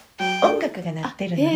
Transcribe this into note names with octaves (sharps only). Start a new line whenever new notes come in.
F#3 G5
A3 D4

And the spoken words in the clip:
音楽が鳴ってるのね。